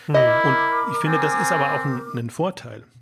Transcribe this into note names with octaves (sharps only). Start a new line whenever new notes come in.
E4 A#4 D#5 B5 D6
C4 G#5